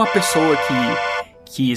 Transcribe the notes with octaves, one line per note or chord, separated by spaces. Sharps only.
B4 D5 F5 A5 C6 C#6